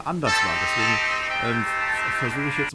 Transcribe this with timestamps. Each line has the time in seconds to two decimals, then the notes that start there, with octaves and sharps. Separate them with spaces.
0.26 C4 D#4 G4 A4
0.77 A4
1.28 A3 C4 D#4 G4 G5
1.79 A5
2.30 G3 A#3 D4 F4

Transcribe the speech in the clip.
anders war. Deswegen ähm, versuche ich jetzt